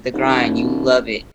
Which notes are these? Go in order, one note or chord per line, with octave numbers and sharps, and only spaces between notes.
D#1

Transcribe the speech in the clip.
The grind. You love it.